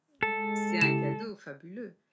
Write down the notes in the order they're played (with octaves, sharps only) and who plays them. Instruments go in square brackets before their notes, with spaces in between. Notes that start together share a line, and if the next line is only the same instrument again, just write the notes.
[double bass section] G#3 [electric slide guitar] A4
[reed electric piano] C#3 E4 G4 [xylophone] E7